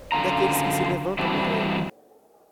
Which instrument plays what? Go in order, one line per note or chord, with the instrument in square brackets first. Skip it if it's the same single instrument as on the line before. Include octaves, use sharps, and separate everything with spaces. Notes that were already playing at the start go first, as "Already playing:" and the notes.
[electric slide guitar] F#2 D3 F4 A#5
E3 G3 C4 D4 E4 F#4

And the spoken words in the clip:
daqueles que se levantam contra ele.